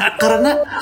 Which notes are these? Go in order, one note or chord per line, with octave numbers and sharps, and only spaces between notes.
D5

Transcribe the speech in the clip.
Karena